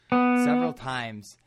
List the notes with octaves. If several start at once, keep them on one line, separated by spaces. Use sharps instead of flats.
B3